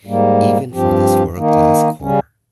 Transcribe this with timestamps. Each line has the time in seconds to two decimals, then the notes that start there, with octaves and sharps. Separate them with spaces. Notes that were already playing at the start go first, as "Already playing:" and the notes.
0.05 G#2 G3 A#3
0.71 G2 F3 C4 G4
1.36 D#3 A#3 D#4
2.02 C#3 G3 C#4